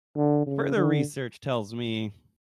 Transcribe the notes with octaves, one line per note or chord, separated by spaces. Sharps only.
D3
C#3
D3